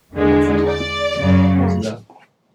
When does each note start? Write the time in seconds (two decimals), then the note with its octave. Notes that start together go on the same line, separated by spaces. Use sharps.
0.13 E2 D3 G#3
0.67 D5
1.20 F#2 C#3 F#3